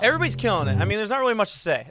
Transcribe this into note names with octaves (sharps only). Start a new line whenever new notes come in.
F1
G2 B2